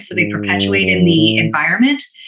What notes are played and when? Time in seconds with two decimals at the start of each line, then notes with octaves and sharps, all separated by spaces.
0.13 G#2
0.47 G2
0.82 F#2
1.17 A2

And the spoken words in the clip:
So they perpetuate in the environment